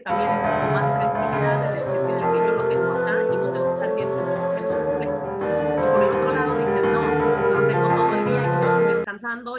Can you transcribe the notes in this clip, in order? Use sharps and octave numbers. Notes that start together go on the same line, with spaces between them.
E1 F5
E1
D2 E5
C#3
E1 F5
E1
D2 E5
C#3 E5
D#5
E1
D5
E1
C5
C3 C#5
F3
F2 A#4
A3
C3 A#4
F3
F2 B4
A3
C3 B4
F3 C#5
C5
F2
C#5
A3
C3
F3
F2
A3
D#2
D3
E1
G3
D#2 D5
D3
E1 C5
G3
D#2
D3
E1 A#4
G3
D#2
D3
E1
G3
C#3
F3
F2
G#3
C#3 B4
F3
F2 A#4
G#3